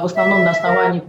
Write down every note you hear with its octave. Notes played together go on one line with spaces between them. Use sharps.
E5
A#4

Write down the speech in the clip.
в основном на основании